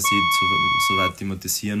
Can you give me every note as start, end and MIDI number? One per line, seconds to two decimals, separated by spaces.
0.05 1.08 85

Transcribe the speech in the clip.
se so, so weit thematisieren